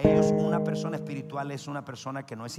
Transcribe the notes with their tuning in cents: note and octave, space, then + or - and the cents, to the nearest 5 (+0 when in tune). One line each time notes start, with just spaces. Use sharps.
D#3 +0 G#3 +0